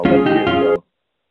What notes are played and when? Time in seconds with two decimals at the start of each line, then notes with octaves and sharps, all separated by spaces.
0.05 C#4 F4 G#4
0.26 D#4 G4
0.47 C#4 F4 G#4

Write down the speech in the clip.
eleven years ago,